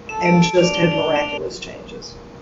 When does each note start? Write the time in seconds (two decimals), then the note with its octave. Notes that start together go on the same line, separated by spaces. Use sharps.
0.09 A4 E7
0.25 D7
0.42 D7
0.58 D4 F7
0.75 G7
0.92 F7
1.16 E7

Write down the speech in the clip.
and just had miraculous changes,